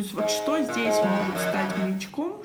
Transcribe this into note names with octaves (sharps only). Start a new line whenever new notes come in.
G#2
A#2
G#2
F2
F#2
F2
F#2
F2